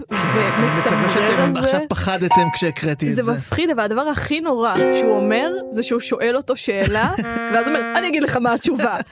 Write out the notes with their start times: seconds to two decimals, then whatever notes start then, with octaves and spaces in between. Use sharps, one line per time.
0.11 A#2 C#3 F3 G#3 A3 E4
2.31 F#5 A#5
4.75 C4 F#4 A#4
7.23 A#3